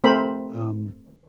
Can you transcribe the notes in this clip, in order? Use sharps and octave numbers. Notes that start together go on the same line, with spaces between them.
A3 C4 A#4 C5 B5